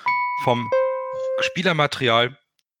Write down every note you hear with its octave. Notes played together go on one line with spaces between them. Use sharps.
B5 C#7
C5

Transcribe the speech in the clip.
vom Spielermaterial